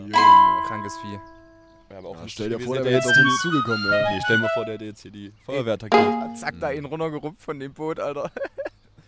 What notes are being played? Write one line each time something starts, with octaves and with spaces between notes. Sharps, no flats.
E4 B5 C6
E5
G6
C#6
F#6
D#6
F6
D#5
G#5
F#6
E5
A#3 G#4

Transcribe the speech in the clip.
Junge. Krankes Vieh. Ja, aber auch Ja, stell dir vor, der wäre jetzt auf uns zugekommen, ey. Nee, stell dir mal vor, der hätte jetzt hier die Feuerwehr attackiert. Zack, da ihn runtergerupft von dem Boot, Alter.